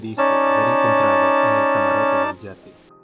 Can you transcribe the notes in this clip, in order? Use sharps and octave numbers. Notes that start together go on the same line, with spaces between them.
C#4 D#4 D5 A5